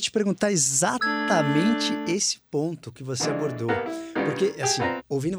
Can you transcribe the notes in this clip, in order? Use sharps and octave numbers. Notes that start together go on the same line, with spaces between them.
A3 D4 E6 G#6
D3 E3 F3 G#3 A3 D4
C2 A#3 B3 F5 A#5 F#6
E4
D#3 G3 B3 C#4 D4 F4
G4 G#4
B3 C4 F4 B4 C5 A#5